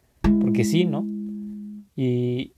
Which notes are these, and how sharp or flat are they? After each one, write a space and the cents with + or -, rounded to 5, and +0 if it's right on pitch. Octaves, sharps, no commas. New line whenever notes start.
G#3 +0 E4 +15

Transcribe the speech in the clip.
porque sí, ¿no? Y